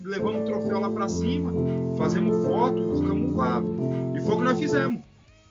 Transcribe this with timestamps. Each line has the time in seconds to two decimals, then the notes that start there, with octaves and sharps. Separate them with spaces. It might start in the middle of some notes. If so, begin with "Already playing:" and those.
0.19 A2 A3 C5
0.34 D5
0.49 C5
0.64 A2 A3 G4
0.86 F4
1.08 F2 F3 A3
1.54 C3 F3 A3
1.99 A2 F3 A3
2.29 A4
2.44 A2 F3 A3 C5
2.89 F2 D3 G3
3.34 A2 F3 A3
3.48 C5
3.64 A4
3.78 C3 F3 A3
4.24 A2 F3 A3
4.69 C3 F3 A3 A4